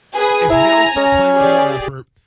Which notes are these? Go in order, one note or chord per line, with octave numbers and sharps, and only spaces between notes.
G#4 B4 D#6
E4 G#5 A#5
C#4
G4 G#4 D5